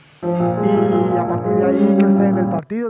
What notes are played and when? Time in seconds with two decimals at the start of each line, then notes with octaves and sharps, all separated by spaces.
0.23 F3
0.40 A#2
0.57 G#3
0.75 A#2
0.93 A#2
1.10 A#2
1.27 A#2
1.45 G#3
1.62 C#4
1.80 G3
1.97 G3
2.16 A#2
2.33 A#2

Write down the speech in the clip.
Y a partir de ahí crecer en el partido